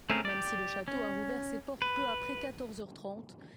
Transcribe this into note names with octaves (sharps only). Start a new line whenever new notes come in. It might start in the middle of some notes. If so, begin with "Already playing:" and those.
A3 C4 C#4 G#4 A#4
G4 D5
C#4
B4